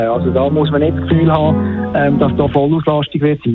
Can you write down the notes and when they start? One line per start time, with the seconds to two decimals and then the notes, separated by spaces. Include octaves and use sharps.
0.14 F2 D3 F3
0.47 D#3
0.78 F2 D3
1.11 D#3
1.42 F#2 G#3 B3
1.74 G#3 B3
2.06 F2 F#3 A#3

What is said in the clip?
Also da muss man nicht das Gefühl haben, ähm, dass da Vollauslastung wird sein.